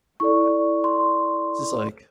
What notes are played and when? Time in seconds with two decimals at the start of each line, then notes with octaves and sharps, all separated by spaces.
0.20 E4 A4 D5 C#6
0.84 C6